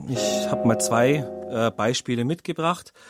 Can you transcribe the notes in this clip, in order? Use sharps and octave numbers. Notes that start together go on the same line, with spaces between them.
F2 G#3 C4 F#4 C5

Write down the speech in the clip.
Ich habe mal zwei äh, Beispiele mitgebracht.